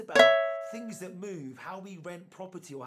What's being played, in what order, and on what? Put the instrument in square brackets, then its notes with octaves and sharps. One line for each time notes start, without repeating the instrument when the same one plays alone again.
[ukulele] C#5 E5